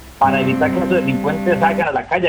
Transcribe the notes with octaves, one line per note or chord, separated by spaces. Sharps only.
G2 C4
G2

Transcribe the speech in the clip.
para evitar que esos delincuentes salgan a la calle.